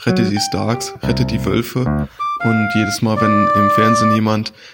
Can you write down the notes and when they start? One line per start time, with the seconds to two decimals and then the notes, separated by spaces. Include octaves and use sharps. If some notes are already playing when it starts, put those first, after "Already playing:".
0.09 F#3
0.37 G5
0.74 G4
1.03 C2
1.86 D2
2.20 D6
2.40 F5
3.16 D5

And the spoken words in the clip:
rette die Starks, rette die Wölfe. Und jedes Mal, wenn im Fernsehen jemand